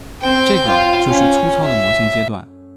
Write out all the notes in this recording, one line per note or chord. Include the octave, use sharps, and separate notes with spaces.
C4 G5
F4
C#4
E5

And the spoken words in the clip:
这个就是粗糙的模型阶段，